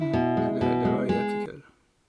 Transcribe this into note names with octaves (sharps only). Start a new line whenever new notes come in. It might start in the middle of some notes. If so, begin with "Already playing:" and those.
Already playing: E4
B2
G#3
B2
G#3
G#3